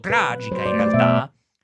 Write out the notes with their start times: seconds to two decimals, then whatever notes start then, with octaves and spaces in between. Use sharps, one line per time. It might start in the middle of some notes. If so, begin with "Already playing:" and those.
0.10 C3 B4
0.30 F#3
0.51 F#3 C5
0.66 D5
0.72 A3
0.80 D5
0.94 B2 E5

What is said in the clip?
tragica in realtà,